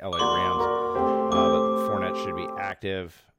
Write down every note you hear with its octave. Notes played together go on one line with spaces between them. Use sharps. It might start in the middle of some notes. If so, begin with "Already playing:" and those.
D6
A#3 F#4 A#4 D5 C6
A#3 F#4 A#4 D5
A3 C4 G4 C5
A3 C4 G4 C5 D6